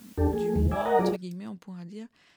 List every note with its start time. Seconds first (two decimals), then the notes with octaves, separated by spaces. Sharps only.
0.18 E2 D4 G4 A4
0.33 A3 G#4
0.56 D#2 D#3 G#3
0.71 D5 E5 G#5
0.85 A#4 D#5 F#5 A#5
0.99 F#3 F4 G#4 D5